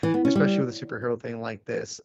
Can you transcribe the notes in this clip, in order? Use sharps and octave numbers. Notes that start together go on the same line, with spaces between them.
E3
B3
C#4
G3